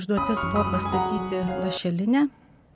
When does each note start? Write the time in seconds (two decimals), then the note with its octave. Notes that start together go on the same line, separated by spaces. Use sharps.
0.17 C#4 B5 D#6
0.37 C#6 F6
0.43 F#2
0.56 B5 D#6
0.67 G#3
0.74 B5 D#6
0.85 G#5
0.92 F#3 F#5 A#5
1.17 F#3
1.43 F#3
1.48 C#5 F5